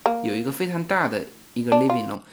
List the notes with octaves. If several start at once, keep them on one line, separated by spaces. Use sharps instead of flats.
A#3
D4
F4